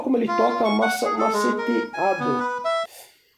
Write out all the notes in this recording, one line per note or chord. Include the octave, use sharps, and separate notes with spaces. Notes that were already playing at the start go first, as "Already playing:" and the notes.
F4
F4
C#6
F#5
G#4
A4
G#3
A#4
G#5
B3
B4
E5